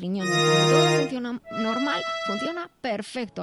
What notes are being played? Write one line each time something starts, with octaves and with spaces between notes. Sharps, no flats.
D#3 F4 D#6 A#6
E5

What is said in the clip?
riñones. Cuando todo funciona normal, funciona perfecto.